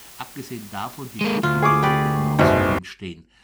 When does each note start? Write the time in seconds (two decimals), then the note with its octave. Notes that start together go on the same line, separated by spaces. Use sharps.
1.21 G#3 A#3
1.43 D2 F4
1.62 G#4 C#6 D6
1.83 G4 B4 D5
2.39 F#1 C2 G#2 B2